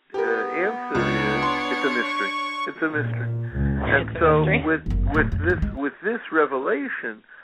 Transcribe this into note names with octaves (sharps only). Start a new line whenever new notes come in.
B3 G4 A#4
C#2 D4 C#5
C6
C#6
A#2
C#2
A1
D#2
G1 F#2
D1
F2
D#3
G#3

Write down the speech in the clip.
uh, answer is it's a mystery. It's a mystery. And it's so mystery. with with this with this revelation,